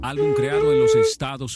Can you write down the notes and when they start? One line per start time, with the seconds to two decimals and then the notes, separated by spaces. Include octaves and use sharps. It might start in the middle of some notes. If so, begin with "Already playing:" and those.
0.16 G#4
0.50 G#4
0.60 A4